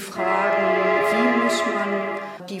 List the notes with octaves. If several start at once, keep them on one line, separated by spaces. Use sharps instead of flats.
F4 G#4 D5 E5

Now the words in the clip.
Fragen, wie muss man die